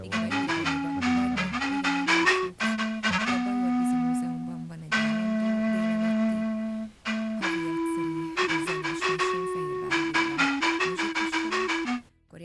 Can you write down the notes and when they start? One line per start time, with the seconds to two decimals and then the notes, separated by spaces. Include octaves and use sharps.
0.12 A3
0.30 C#4
0.48 E4
0.65 C#4
1.01 B3
1.37 F#3
1.53 B3
1.60 C#4
1.84 C#4
2.07 E4
2.26 F#4
2.61 A3
2.78 A3
3.03 A3
3.12 F#3
3.19 A3
3.26 B3
4.92 A3
7.06 A3
7.42 E4
8.36 F#4
8.48 E4
8.67 F#4
8.83 E4
9.01 F#4
9.19 F#4
9.91 E4
10.14 E4
10.38 C#4
10.61 E4
10.80 F#4
10.97 E4
11.15 E4
11.32 E4
11.51 F#4
11.68 E4
11.86 B3